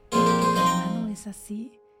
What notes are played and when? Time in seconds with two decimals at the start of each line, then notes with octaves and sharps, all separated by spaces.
0.12 A#2 F3 G#3 C4 F4 G#4
0.26 G4 A#4
0.42 G#4 C5
0.56 F3 C4 D#4 C5 D#5
0.66 G5 A#5